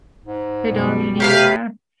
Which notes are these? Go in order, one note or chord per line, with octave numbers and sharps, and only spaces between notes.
G#2
F#2 B2 G3
C3 G4 A#4 B4 C#5 F5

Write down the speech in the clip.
Pero diría